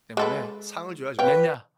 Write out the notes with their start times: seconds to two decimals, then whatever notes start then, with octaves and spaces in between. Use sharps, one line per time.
0.17 G#3 A4 B4
1.19 B4 C#5 F5 G5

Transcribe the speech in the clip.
때문에 상을 줘야죠. les냐